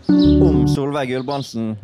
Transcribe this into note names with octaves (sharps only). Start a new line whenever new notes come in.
F#3 D4
D2
D2
D3